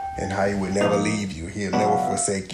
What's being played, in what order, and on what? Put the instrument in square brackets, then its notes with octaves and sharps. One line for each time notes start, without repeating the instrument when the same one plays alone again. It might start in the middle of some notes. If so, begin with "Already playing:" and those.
Already playing: [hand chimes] G5
[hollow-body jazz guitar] A#2 F3 A#3 D#4
[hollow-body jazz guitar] C#2 B2 F#3 B3 D4 [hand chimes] F#5
[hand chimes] F5
E5